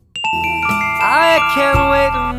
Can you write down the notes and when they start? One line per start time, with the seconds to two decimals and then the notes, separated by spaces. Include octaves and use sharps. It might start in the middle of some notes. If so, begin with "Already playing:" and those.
0.16 F7
0.24 A5 E7
0.44 D7
0.62 D6 F6 D7
0.81 C7
1.00 A5 E7
1.23 F7
1.31 E7
1.38 D6 F6 D7
1.75 A5 E7
2.14 D6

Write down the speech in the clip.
I can't wait a